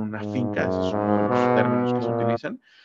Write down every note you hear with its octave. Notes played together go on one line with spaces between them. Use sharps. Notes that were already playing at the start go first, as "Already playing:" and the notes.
G#2
F#2
G#2
B2
B2
A#2